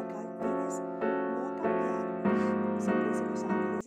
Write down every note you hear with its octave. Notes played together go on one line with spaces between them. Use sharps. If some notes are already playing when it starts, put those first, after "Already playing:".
Already playing: F3 A3 C#4 F#4 A4
F3 A3 C#4 F#4 A4
F3 A3 C#4 F#4 A4
F3 A3 C#4 F#4 A4
G#2 F3 A#3 D#4 F#4
G#2 F3 A#3 D#4 F#4
G#2 F3 A#3 D#4 F#4